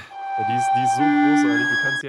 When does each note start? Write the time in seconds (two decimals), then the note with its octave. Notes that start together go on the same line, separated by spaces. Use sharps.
0.17 G5
1.00 D4
1.48 G#6